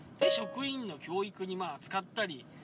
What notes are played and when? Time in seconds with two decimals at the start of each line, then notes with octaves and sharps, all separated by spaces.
0.21 C#5 D#5